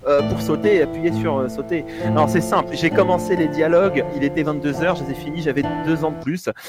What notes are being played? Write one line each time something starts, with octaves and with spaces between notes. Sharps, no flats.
A2 E3 D5
E4
A2 E3
A2 F3
A2 F3 D4
D4
E2 D3 F3
E2 D3 F3
E2 E3 D4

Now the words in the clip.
pour sauter, appuyer sur sauter. Alors c'est simple, j'ai commencé les dialogues, il était 22h, je les ai finis, j'avais deux ans de plus.